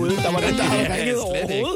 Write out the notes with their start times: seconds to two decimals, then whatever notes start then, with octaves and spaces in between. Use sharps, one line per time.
0.09 G3
0.18 G4
0.28 F3
0.37 G#4
0.47 C4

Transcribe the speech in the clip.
Uden der var nogen, der havde ringet slet overhovedet.